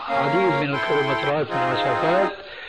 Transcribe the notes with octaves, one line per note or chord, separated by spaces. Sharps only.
A#3 C#4 A#4 F5
E4 A4 G5 C6
C4 D#4 F4 G#4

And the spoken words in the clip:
عديد من الكيلومترات من المسافات